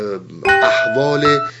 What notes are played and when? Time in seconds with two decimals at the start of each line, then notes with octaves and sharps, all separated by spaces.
0.45 G4 G5 F#6 A#6 D#7
0.62 E5
1.25 E6